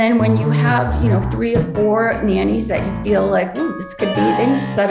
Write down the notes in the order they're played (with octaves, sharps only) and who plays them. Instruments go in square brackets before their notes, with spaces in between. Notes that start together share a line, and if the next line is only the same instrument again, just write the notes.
[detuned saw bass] A2
D3
B2
D2
A2
B1
[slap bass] D#3 F3 C4
C3 F#3
C2 C3 F#3
A1 F2 A#2
D2
[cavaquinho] C#5 D#6
[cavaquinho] D#4 G4 D#5 [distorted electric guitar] D5
[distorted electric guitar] C2 [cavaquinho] G#4 D5 G#5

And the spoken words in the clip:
then when you have, you know, three or four nannies that you feel like, oh, this could be, then you set